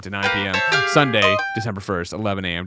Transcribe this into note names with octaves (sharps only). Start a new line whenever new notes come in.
A#3 G4 B4
C5 C#5 E5 A5
G4 G#4 F5
D#5 C6
G5